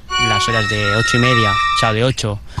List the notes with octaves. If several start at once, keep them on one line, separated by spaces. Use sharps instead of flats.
F#4 C#6 F#6 D7
E6 A#6
F6
D6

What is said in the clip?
las horas de ocho y media, o sea, de 8